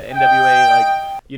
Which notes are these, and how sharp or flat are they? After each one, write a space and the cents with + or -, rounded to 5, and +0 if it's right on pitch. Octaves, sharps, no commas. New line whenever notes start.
D#5 +0 G5 +5